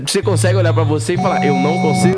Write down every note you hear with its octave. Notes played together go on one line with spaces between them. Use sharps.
A2
C3 F#3 F#5